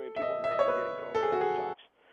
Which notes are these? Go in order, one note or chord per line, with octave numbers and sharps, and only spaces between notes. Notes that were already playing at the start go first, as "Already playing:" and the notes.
Already playing: A4
E5
D#5
E5
D#5
C#5
B4
A4
G#4
F#4
G#4